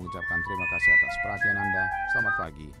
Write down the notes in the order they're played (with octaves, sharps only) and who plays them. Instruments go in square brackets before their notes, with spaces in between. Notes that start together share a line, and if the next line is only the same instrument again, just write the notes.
[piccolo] C#6
A6
B5
D#7
B6
F5
G#6
G#5
G6
G5
G6
D#6